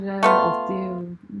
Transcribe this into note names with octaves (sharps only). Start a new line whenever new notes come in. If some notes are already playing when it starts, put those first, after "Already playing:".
A3 B3 F4